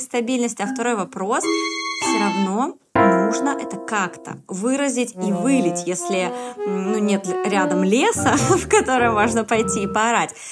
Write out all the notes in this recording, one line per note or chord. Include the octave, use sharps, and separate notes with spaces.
C4
E4 G4 G#4 C#6 C7
C4 E4 G4 A4
C4 E4 F4 A#4
F#3
F3
F3
F4
B3
G#4
F#4
G3
F#4
D4
F#2 A#2 D4 G5 F6
C2 A#2 A3 C5 G5 E6
D#2
C2 F#2 F4 G4 C5 A#5
E2 D3 F#3 G3 A#4 E6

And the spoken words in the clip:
стабильности, а второй вопрос, все равно нужно это как-то выразить и вылить, если ну, нет рядом леса, в котором можно пойти и поорать.